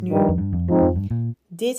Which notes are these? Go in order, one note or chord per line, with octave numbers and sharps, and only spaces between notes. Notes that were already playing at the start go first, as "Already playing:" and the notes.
Already playing: G#2
G2 D#3 G3
F2
G2
F2
G#2 F3 C4 D#4
F2
G2
A#2